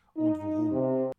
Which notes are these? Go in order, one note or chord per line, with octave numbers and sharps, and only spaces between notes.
D#4
C3